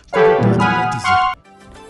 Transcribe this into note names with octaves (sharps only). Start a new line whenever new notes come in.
G4 A4 B4 C#5 F5
E2 A#2 G3
F#5 G#5 B5 D#6 F6
F#5 C6 C#6 F6